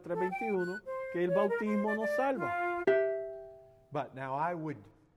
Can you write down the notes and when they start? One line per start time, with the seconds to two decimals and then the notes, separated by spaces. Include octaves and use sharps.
0.12 A4
0.30 G5
0.57 F#6
0.87 C5
1.26 C#5
1.49 A#4
1.65 C5
1.86 D5
2.00 D5
2.35 F4
2.87 G4 E5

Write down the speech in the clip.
3:21 que el bautismo nos salva. But now I would